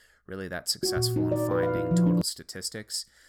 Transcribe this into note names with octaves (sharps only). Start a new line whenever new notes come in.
F#4
A#2
D#4
D5
B4
F5
E4
F3
D4